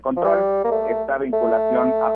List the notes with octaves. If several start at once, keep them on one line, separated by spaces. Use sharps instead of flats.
F3
G3
A#3
A3
A3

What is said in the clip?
control esta vinculación a